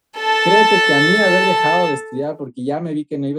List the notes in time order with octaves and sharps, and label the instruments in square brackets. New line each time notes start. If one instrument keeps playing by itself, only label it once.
[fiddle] A4 A5